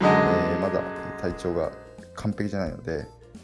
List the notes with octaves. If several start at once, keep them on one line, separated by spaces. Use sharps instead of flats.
F#2 D3 G#3 D#5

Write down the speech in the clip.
えー、まだ体調が完璧じゃないので、